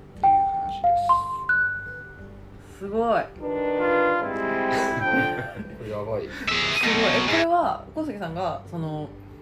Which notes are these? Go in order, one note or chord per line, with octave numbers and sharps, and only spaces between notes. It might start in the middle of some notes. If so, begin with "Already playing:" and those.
G5
F5
C6
F#6
D#3 D4 B4
F4
G3 G#3 C4 E4
D3 F3 G5
G#4 E5
B2 F#3
G#2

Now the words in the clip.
ていう話です。すごい。これやばいですね。すごい。えこれは小杉さんがその